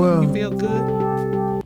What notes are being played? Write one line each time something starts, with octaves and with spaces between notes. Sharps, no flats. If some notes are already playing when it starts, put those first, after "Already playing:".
Already playing: C4
G3
C3
G3 G4
A4
C3 G4
G3 A4
G4
C3
G3 G4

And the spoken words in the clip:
Well- you feel good?